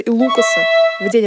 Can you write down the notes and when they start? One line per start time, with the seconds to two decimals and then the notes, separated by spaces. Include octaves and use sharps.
0.20 E5
0.28 C#6
0.36 E5